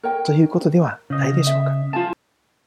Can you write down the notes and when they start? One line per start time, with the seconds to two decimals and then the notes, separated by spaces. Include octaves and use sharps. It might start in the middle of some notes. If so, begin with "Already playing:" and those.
0.03 A#4 C#5 G5
1.10 C#3 D#5
1.47 E5
1.93 F4 F5 G#5 A5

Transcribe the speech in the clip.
ということではないでしょうか。